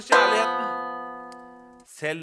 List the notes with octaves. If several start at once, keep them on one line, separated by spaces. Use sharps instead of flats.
F3 B3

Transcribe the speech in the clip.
kjærligheten, selv